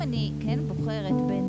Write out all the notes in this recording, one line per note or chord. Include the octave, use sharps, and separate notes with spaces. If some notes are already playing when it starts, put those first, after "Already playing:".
Already playing: D2 D3
D2
D3
D3
D3 B3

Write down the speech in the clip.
אני, כן, בוחרת בן